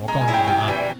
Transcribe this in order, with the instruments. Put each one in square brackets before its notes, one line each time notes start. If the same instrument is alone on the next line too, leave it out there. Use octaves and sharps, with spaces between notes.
[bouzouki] G#3 [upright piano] A#5
[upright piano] G#5
[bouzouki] E4 G#4 C#5
[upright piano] G5
[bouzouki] C3 [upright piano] G5
[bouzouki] E3 G3